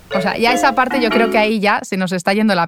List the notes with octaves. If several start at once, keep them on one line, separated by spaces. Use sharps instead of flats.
A4 C#5 E5
D#4 G#4 C5 F5
A#3 C#4 D#4
G#3 A3 C#4 F#4 A4 E5